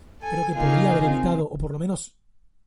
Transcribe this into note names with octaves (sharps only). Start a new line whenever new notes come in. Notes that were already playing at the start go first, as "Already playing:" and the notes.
A4 G#5
C#3 A#3 D#4 F4 G#4
C4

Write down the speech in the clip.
Creo que podría haber evitado, o por lo menos